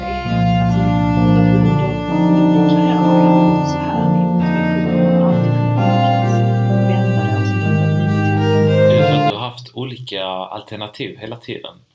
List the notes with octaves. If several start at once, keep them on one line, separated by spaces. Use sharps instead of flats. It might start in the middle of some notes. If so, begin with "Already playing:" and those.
Already playing: C2 F4
A#2 F3 A#3
C2 D4
A#2 F3 A#3
D3 D4
F3 C4 D#4
D3
F3 C4 D#4
F2
D3 F3 A#3
F2 D#4
D3 F3 A#3 C4
A#2 D4
G3 C4 F4
A#2 G4
G3 C4
G#2
D#3 G#3
G#2 G4
A#4
D#3 G#3
C5
D3 F4